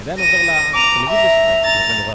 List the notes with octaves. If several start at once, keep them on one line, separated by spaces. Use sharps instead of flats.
A#6 D#7
A#5 D6
E5 A#5
A#5 A6